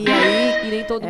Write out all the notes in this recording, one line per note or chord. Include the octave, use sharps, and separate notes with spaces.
C4
E4
B4
D#5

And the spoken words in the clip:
E aí, E nem todo É.